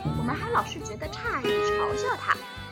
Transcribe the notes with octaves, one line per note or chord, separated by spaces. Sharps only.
D#2 A#2 D3
G#4 D#5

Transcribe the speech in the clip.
我们还老是觉得诧异，嘲笑他。